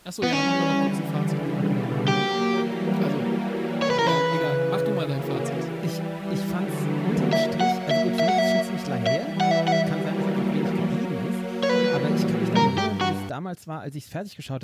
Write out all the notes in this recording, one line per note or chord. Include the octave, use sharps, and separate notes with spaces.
B3
E3 G3 C#4
D3
C#3
B2
F#3 A#3 G4
E3 G3
C#3 E3 C#5
B4
A#4
B4
C#3 E3
C#3 E3
F#3 A#3
E3 G3
D3 F#3
F#3 A#3
E5
F#5
E5
E5
F#5
E5
E3 G3 E5
F#5
E5
F#5
E5
F#3 A#3
C#5
E3 G3 B4
A#2
G2 A#4
G4
F#4